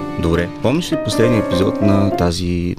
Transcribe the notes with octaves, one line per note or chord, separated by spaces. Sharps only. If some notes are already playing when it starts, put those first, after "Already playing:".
Already playing: A1 G2 D3 F3 D4 D5
D#4 D#5
D4 D5
C5
C#4 C#5
C4 C5
E4 E5
C3 F4 F5